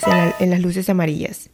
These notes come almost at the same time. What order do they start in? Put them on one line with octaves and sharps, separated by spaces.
E5 B5 D#5 A5